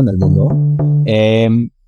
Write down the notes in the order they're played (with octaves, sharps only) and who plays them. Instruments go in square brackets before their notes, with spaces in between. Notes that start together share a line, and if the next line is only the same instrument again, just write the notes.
[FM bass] D3
D3
D3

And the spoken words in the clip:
En el mundo. Em,